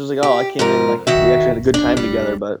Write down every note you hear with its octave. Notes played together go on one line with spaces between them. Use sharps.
G4
G#2 F3 A#4
D#3 F#4 E5
D4
G3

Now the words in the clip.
was like, "Oh, I came in like we actually had a good time together, but